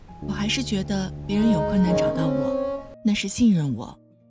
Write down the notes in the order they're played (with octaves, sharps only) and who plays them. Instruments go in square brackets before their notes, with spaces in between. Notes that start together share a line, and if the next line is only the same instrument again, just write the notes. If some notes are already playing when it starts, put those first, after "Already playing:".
[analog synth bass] D2
[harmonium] G#3 D#4
[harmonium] D#3 G#3 C#4 [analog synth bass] D#4
[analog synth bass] C4 [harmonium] C#4